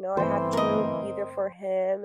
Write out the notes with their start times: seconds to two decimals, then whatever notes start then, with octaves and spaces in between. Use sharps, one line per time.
0.17 G1 E3 A3 C4 C5 G5
0.53 A#4 D#5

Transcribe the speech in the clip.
know, I had to be there for him